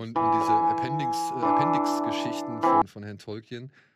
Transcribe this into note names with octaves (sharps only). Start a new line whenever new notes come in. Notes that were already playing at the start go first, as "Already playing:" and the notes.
E3
G#5
E3 D4
E3 C4